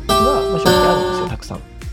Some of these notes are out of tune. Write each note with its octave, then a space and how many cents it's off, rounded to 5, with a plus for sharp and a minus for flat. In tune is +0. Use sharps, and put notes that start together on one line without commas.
G4 +0 E5 -5
F#3 -25 D4 +10 G5 +0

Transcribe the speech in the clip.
が、まあ、正直あるんですよたくさん。